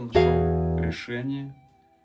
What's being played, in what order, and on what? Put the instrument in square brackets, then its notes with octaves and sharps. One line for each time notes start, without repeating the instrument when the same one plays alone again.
[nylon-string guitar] E2 F#4 G#4 F5